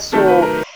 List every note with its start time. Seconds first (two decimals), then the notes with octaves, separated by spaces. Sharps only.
0.12 C3 D#3 F#3 A3 A4
0.27 B4
0.42 A#4